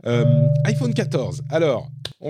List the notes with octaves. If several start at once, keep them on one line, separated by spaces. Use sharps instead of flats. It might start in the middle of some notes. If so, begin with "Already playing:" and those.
B2 D3 D5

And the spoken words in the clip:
iPhone 14, alors on